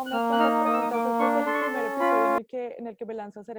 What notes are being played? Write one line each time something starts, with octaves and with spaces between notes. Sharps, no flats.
F#6
A#3 F6
F#6
D#4 F6
A#3 D#6
E6
D#6
A#3 D6
D4 C#6
A4 C6
C#6
C6
C#4
F4 B5